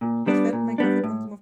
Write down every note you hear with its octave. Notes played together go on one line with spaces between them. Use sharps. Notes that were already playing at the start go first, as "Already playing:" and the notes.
A#2
G3 B3 D4
A#2
G3 B3 D4
A2